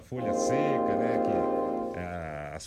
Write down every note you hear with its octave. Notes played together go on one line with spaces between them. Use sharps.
A#1 D#2 C4 F4 C5